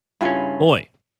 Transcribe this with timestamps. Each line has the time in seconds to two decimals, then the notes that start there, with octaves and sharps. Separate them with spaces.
0.21 G2 C#3 C#4 E4 F4 G#5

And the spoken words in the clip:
boy,